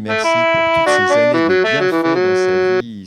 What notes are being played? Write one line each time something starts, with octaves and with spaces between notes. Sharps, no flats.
A3
E4
D4 F#4
D4
E3
F#3
A3
F#3
E3
E3
F#3